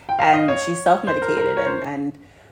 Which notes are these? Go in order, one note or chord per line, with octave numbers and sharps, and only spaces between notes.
G5
F5
D#5
C#5
C5
A#4
A#4
C#5
C5